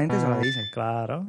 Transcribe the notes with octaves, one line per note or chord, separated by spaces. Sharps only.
B2
A6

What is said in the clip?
gente, se las dice. Claro.